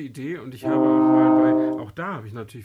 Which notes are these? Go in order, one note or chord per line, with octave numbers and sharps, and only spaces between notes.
C3 D#4